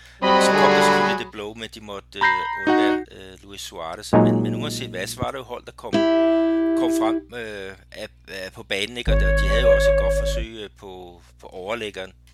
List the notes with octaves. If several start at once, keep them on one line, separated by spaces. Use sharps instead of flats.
F#3 G3 A3 C4 D#5 B5
D3 G#4 B5
A#5 B5 G6 A#6 C7
D#4 F#4 F#5
A#2 F#3 G#3 D#4 G#5 A#5
E4 G4
G#1 C#5